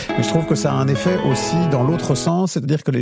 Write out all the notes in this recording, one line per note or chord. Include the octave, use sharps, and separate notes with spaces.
G#2 E4 G#4
G#2
G#2
C#5
G#2
B4
A4
B2 E4 G#4
B2
B2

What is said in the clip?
mais je trouve que ça a un effet aussi dans l'autre sens, c'est-à-dire que les